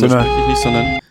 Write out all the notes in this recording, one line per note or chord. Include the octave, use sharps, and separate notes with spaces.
A#1 G#4 G#5
D2 D3 F5
D#1 B1 C4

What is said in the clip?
Sondern- möchte ich nicht, sondern